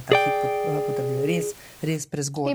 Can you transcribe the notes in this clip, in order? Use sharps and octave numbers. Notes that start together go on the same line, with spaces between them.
G#4 D5 G5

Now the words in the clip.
ta hip eh, potrdili. Res, res prezgodaj.